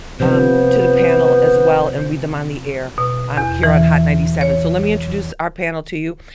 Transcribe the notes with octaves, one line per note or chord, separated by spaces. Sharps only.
C3 F3 B3 C5
B2
E2
E3
C#5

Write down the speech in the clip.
um, to the panel as well and read them on the air on here on Hot 97. So let me introduce our panel to you.